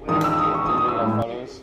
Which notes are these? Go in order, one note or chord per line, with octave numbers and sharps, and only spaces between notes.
E1 E2 D#3 D#6
E6
D#6
C#6
D#6
D#6
E6
A2 G#3